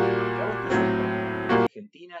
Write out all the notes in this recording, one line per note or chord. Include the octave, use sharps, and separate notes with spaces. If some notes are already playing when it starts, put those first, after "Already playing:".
Already playing: A#2 G3 A#3 F#4
A2 F#3 C4
A#2 G3 A#3 F#4